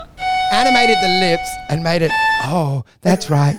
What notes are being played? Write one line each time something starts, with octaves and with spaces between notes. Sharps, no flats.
F#5
A5